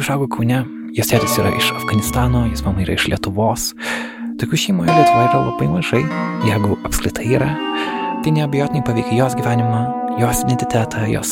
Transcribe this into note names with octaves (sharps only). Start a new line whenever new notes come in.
B2 A4 D5 C#6
C#2 C4
F4
C4 F6
D#3 F3 D#5
B4
D#4
C4 G#5
G4 F7
F#3 B3 A5
C4
B3
D#3